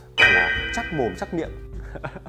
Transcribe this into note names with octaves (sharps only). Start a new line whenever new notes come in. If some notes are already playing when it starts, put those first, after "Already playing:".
G6 A#6 B6 D7 D#7 F#7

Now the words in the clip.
gọi là chắc mồm chắc miệng.